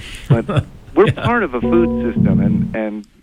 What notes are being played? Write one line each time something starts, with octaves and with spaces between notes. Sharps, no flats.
C2 A#3 F#4 B4
C#2 G#2 C3 E3 F#3 A3